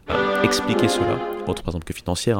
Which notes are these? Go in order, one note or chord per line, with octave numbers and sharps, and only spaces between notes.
G3 B3 D4
G#3 C4 F4 G#4